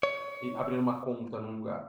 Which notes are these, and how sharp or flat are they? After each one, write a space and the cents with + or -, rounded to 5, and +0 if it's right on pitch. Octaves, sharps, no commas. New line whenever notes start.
C#5 +20